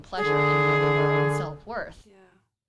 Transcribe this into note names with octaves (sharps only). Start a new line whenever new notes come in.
D3 G#4